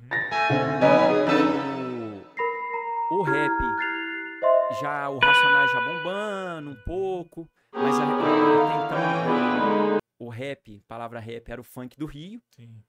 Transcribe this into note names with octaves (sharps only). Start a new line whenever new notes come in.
A6 A#6
A3 G#5
D3 C4 C#4
C3 F#3 B3 D#5 G#5
G#4
F2 D#4 A4 B4
A#4 B5 A#6 C7
A#5
E4 G4 A#5 F6 G#6
F#6 A6 C7 F7
C5 D#5 E5 C6
B4
B3 C#4 G4 G#4 A#4
D3 D#3 D#4 E4 D5
F5
E3 C#4 G5 G#5
B3 D4 E4 F4 G#4 B4
D3 G#3 D#4